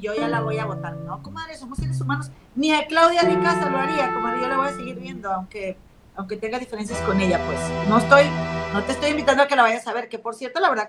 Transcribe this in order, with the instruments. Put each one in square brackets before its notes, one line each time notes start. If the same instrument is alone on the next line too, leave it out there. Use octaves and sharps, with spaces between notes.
[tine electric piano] E3 D5 [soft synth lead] D4
[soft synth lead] C#3
G2
[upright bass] C3
[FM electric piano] E3 F#3 F4 [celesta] F#4 [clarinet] A4 [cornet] A5
[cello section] E2 G4 B4 E5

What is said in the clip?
yo ya la voy a votar. No, comadre, somos seres humanos. Ni a Claudia Di Casa lo haría, comadre. Yo la voy a seguir viendo, aunque, aunque tenga diferencias con ella, pues. No estoy, no te estoy invitando a que la vayas a ver, que por cierto, la verdad,